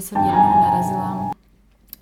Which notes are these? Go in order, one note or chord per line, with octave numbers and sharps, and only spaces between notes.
G2 D#3 G5 A5
G#5 A#5
G#5 A#5